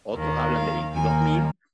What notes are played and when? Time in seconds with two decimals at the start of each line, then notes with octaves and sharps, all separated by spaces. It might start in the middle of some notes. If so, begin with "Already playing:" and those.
0.13 D#2 D#3 A#3
0.54 F5
0.94 D#2 D#3 A#3 G#5